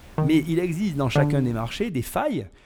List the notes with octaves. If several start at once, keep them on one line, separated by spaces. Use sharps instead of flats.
D#3
D3